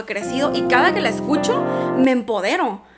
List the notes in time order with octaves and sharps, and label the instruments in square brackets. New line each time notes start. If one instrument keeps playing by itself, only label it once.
[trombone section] C2 A#2 F3 C4 [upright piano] F4
[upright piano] F4
F4
F4
[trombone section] F2 C3 G3 [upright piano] D#4
[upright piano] D4
[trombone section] C3 F3 A#3 F4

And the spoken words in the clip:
he crecido y cada que la escucho me empodero.